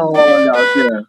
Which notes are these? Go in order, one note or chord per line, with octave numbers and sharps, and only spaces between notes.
D5
B4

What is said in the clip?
哦，了解。